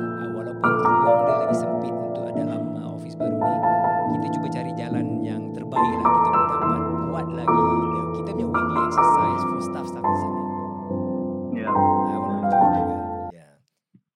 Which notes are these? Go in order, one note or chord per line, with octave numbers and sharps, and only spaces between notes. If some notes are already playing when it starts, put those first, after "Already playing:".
Already playing: A#2 F3 A3 E6 G6
A#2 F3 A3 D6 F6
A#5 D6
D5 F5
E5
A#2 F3 A3 E5
A2 E3 A#3 D4 E5
A2 E3 A#3 D4 E5
F5 A5
F5 A5
F5 A5
A2 E3 A#3 D4
A2 E3 A#3 D4
F2 E3 A#3 A5 C6
A#5 D6
C6 E6
F2 E3 A#3 C6 E6
F2 E3 A#3 A#5 D6
F2 E3 A#3
D6 F6
C6 E6
A#5 D6
G2 F3 C4
G2 F3 C4 A5 C6
G2 F3 C4
C6
G2 F3 C4 G5 A#5
F5
G5
F2 D3 A3 D4 F5 A5